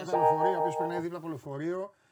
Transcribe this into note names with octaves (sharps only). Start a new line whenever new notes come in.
A#4 D#5 G5 G#5 A#5